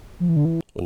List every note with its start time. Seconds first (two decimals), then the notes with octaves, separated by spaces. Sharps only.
0.20 F3
0.29 E3
0.36 D3
0.45 E3